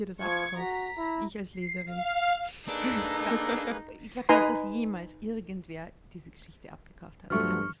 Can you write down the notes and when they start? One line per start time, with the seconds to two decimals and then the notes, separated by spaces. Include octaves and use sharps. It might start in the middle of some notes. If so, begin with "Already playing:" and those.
0.22 F3 C#6 G#6 C#7
0.58 F#4 A#5 B6
0.97 E4
1.52 C7
1.85 F5
2.68 A#3 D4 D#4 G#4 A4 B4
4.29 D#4 B4 G#5 A#5 C6
7.30 G2 F3 F#3 A3 C#6 F6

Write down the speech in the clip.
ihr das abkaufe. Ich als Leserin. Ich glaube glaub nicht, dass jemals irgendwer diese Geschichte abgekauft hat. Kann ich mir nicht